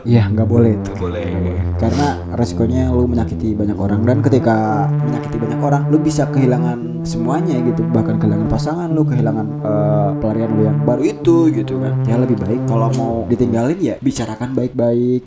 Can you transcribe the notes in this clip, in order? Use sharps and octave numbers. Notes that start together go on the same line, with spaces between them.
G2
F2
E2
E2
E2
F2
G2
A2
E3
D3
E3
E3
D3
D3
D3
D3
C3
F2
G2